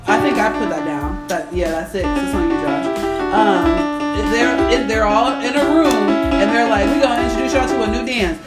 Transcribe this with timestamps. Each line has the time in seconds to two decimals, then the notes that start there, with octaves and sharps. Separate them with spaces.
0.08 D4 F#4
0.21 G4
0.31 D4 F#4
0.54 D4
0.66 E4
0.78 D4
2.04 D4
2.16 C#4
2.33 D4
2.50 D4 F#4
2.67 C#4 E4
2.84 E4 G4
3.03 E4 G4
3.19 D4 F#4
3.37 C#4 E4
3.55 D4
3.66 E4
3.77 D4
4.00 D4
4.23 D4
4.41 C#4 E4
4.58 E4 G4
4.75 C#4
4.93 D4
5.10 C#4
5.28 C#4
5.44 C#4
5.62 E4 G4
5.85 D4 F#4
6.08 C#4 E4
6.31 C#4 E4
6.48 D4
6.66 C#4
6.83 C#4 E4
7.00 D4
7.17 E4 G4
7.35 E4 G4
7.52 D4 F#4
7.69 E4 G4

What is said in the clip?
I think I put that down. That yeah, that's six. That's on you, Josh. Um, they're they're all in a room and they're like, "We gonna introduce y'all to a new dance,